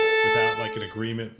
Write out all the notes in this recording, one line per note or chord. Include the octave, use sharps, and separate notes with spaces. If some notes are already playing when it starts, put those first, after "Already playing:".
Already playing: A4